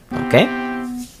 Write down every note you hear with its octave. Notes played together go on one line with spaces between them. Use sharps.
B3 C4 E4 G4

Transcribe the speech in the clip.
¿Ok?